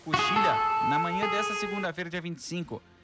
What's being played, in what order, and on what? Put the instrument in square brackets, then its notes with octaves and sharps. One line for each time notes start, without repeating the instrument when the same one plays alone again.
[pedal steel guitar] F#4
G#4
A4
A4
G#4